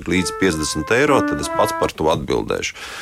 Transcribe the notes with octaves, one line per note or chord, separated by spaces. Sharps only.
A4
C5
D4
E4